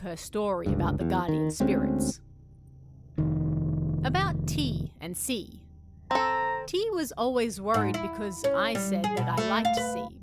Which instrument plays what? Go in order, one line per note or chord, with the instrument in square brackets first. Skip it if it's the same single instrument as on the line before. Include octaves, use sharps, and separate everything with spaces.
[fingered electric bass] G1 C#2 G2
E2
D#3
D2 G#3 C4 C#4
F1 D#3
[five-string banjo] C4 A4 [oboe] A#5
[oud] G#2
E4
C#4
G3
G#4
B2
A3
F5
B4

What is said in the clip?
her story about the guardian spirits. About T and C. T was always worried because I said that I liked C,